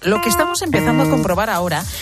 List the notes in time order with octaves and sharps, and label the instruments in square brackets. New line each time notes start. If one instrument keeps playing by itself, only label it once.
[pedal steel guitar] F4
D#3 A#4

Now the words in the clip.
Lo que estamos empezando a comprobar ahora